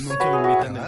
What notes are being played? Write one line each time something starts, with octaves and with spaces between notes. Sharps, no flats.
C#5
F#3 F#4 B4
G#4
E4
F#4